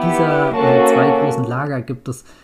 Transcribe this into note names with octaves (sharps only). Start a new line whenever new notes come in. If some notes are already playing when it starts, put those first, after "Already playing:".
Already playing: B3 E4 G4
A#3 C#4 F#4 A4 A5